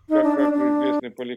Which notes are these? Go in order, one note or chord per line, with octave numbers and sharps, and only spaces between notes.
D#4
D4
D4
D4